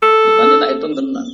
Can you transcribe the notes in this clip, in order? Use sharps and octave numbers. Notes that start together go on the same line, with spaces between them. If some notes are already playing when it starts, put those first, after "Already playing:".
A4